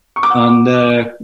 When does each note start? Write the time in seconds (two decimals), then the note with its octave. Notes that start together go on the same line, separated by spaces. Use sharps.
0.16 C#6
0.23 D6
0.30 F#5